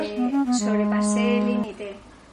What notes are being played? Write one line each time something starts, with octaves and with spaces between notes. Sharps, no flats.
B3
C#4
B3
G#3